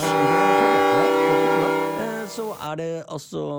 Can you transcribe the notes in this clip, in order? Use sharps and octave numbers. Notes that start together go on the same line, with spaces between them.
E3 G3 D4 A#4